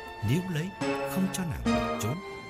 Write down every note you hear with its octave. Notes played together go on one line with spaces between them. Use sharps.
C#3 C#4 E7
A2 A#3 D#5 D#6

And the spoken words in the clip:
níu lấy, không cho nàng bỏ trốn.